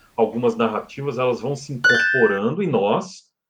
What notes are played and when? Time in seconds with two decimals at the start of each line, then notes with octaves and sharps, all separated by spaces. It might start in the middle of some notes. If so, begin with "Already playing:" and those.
1.84 F#6
1.89 A6
1.94 G6
1.99 E7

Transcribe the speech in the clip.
algumas narrativas, elas vão se incorporando em nós,